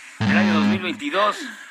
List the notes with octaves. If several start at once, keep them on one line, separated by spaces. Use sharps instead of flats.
A2
G2
G#2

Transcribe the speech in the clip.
del año 2022.